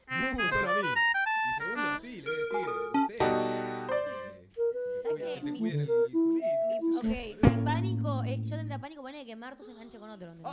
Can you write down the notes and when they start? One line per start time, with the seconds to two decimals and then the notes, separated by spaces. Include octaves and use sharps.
0.10 C4
0.38 G#4
0.51 C5
0.67 D5
0.83 B4
0.96 A#5
1.14 G5
1.26 A5
1.60 A#4
1.76 D4
2.26 A#4
2.51 F#4 G#5
2.63 F4 A4
2.94 C#4 A5
3.20 B2 G3 D#4 F#4 G4 A4
3.89 C5 D5
4.57 A#4
4.73 B4
5.04 A#4
5.18 B4
5.41 D4
5.58 A3
5.71 D3
5.87 A#4
6.13 E4
6.41 E5
6.81 E4
7.02 A3
7.43 A2 A#3 C#4